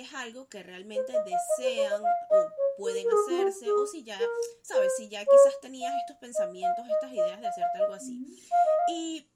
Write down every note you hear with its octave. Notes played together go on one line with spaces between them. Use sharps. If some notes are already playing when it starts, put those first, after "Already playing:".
C5
D#5
F5
D#5
C5
C#5
D#5
F5
D#5
C#5
A#4
A#4
G#4
F4
G4
G#4
A#4
C5
C#5
F5
D#5
F5
D#5
D#5
F5
F5
D#5
F5
D#5
F5